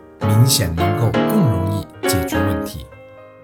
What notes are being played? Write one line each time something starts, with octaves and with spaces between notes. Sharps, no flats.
D#2 C#3 A3 C#4
D3 D#3 F4 C#5
D#3 A#3 D4 E4 G#4 C5
C#4 F#4 G4
G#3 C#4 D#4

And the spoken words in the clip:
明显能够更容易解决问题。